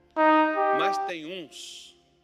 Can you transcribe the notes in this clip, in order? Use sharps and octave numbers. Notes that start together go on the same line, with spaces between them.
D#4
G4